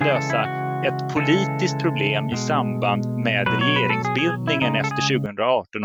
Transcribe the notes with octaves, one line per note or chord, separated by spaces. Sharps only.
C#3 E3 G#3 G#4
A4
E4
F#4
C#3 E3 G#3 A4
B2 G#3
B2 F#3 B4
C#5
B4
A4
G#4
G#4
E4
C#3 G#3 D#4
A4
G#4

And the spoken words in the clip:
lösa ett politiskt problem i samband med regeringsbildningen efter 2018